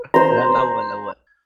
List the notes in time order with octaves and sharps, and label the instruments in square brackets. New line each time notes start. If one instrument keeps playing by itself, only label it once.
[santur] C5 C6 [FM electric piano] A#5